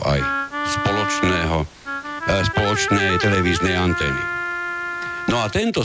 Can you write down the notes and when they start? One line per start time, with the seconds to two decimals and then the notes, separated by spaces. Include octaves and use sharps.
0.19 C#4
0.53 D4
1.86 C#4
2.04 D4
2.21 E4
2.37 E4
2.54 G4
2.65 A4
2.76 G4
2.88 A4
3.00 G4
3.10 A4
3.21 G4
3.33 A4
3.44 G4
3.56 A4
3.67 G4
3.87 F4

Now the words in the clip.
aj spoločného, eh, spoločnej televíznej antény. No a tento